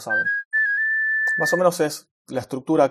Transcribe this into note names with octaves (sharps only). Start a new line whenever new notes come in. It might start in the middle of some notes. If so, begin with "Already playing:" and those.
G6
G#6
A6
G#6
A6